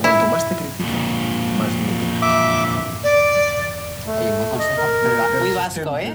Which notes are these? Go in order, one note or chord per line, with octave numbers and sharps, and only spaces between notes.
E4
F2 A#2
E5 D6
D5
A3
D#5
A#4